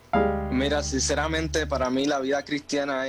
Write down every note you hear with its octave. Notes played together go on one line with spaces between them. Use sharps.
D2 G3 G#3 F5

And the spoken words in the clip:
Mira, sinceramente para mí la vida cristiana